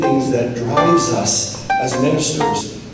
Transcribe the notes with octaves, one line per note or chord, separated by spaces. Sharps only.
C5 G5
C4 D4 C5 D5
G5
C#4 F4 C5
D3 A#3 A#5